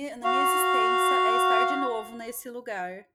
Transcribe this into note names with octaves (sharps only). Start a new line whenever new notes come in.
F#4 F5